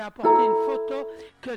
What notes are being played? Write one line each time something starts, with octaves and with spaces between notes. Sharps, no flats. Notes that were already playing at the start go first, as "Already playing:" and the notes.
E4 A4 A#5